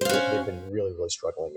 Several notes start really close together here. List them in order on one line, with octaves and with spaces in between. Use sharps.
C5 F5 F#4 C#4